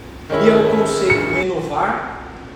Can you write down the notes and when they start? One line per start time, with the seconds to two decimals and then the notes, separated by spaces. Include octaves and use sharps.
0.30 D#3 G#3 C#4 E4
1.10 C#7